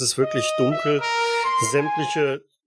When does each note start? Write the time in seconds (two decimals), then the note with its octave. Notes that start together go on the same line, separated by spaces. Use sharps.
0.22 D#5
0.71 E5
1.01 A#4
1.44 C6
1.79 G#5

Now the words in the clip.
es wirklich dunkel. Sämtliche